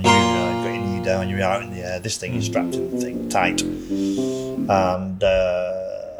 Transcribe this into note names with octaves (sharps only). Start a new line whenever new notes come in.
A#2 A#4 G5 C6
F2
F2
C3
B2
A#1
F1
G2
C3
D#1
A1